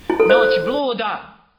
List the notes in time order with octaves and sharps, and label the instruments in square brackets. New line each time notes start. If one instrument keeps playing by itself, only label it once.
[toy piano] E4
A4
C5